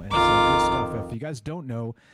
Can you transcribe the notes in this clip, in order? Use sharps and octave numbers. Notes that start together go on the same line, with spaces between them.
A#1 F2 D#3 F4 A#5 D6